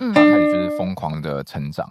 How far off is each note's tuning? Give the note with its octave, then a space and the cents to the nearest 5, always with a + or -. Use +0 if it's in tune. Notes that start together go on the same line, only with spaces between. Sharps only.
D4 +30